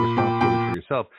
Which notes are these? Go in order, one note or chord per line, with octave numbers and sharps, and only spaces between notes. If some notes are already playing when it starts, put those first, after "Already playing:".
Already playing: A#2 B5
A#2 G5
A#2 G5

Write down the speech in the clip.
responsibility for yourself,